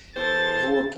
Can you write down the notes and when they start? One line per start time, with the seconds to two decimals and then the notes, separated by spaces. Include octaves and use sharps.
0.16 E2 A4 C5 A6